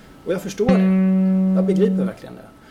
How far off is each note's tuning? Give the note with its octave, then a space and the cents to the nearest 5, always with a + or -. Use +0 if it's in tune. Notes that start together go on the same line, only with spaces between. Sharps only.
F#3 +35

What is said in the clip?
Och jag förstår det. Jag begriper verkligen det.